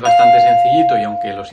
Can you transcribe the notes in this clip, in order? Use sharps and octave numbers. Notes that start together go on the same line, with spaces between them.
F5